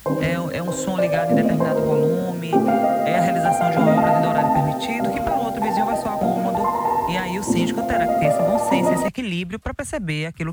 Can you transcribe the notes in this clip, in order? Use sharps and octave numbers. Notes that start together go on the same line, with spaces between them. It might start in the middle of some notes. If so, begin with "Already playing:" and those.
D#3 G3 C4 C5
C5
D5
F5
A#2 A3 C4
D#5
C5
A#4
A#4
A#2 A3 C4 G4
F5
D#5
F5
G5
F5
C3 D#3 A3 C4 F5
D#5
A5
F5
A5
G5
C3 G3 A#3 F5
G5
A5
G5
D#5
A#2 G3 A#3 F5
A5
C6
A#5
A5
A#2 A3 C4
F5
F5
D#5
D5
D5
A5
A#2 F3 C4 A#5
D#5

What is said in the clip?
é, é, um som ligado em determinado volume, é a realização de uma obra dentro do horário permitido, que para o outro vizinho vai soar cômodo. E aí o síndico terá que ter esse bom senso, esse equilíbrio para perceber aquilo